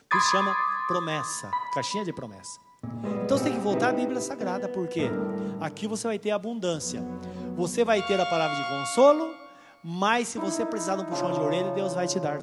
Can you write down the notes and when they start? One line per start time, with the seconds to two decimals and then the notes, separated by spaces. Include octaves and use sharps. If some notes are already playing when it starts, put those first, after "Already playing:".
0.11 B5 C6 D6 D#6 G#6 A6
1.53 B5
2.83 A#2
3.04 G3 G#3 B3
3.34 A#2 G3 C4 G4 F#5
3.70 B3 C4 D#4 E4 G4 B4
4.41 B3
4.99 A2 D3 G3 A#4
6.68 F1 F#3 B3
7.93 F5 C#6
10.37 D#4 E4
11.11 C#3 F3